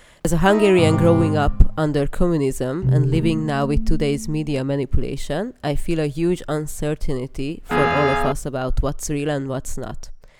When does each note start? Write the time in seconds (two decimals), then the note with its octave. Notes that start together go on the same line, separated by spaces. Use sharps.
0.48 D#4 E4
0.78 G#2 C3
2.82 C3 D4
3.12 A3
7.71 E2 G#4 F5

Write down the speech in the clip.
As a Hungarian growing up under communism and living now with today's media manipulation, I feel a huge uncertainty for all of us about what's real and what's not.